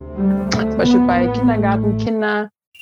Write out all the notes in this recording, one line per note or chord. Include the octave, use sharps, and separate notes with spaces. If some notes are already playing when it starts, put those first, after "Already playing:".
Already playing: D2 C3
G3
A3
B3
A1 A2 B3
A3